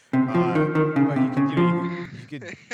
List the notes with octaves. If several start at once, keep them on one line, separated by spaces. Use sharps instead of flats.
C3
F3
D#3
D#3
C#3
C3
C#3
F3